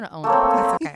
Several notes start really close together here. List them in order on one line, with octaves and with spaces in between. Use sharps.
A3 A#3 C#5 C4